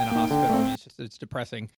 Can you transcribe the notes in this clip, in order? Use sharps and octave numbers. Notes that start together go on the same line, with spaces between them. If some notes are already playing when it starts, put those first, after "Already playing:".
Already playing: G5
A#3 D#4
D3
A3 C4